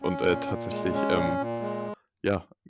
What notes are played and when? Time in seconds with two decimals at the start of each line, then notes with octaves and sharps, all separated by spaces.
0.02 C#4
0.24 A#2
0.47 A#2
0.70 G#3
0.93 C#4
1.15 A#2
1.38 A#2
1.61 G#3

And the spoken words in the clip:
Und äh, tatsächlich, ähm, ja,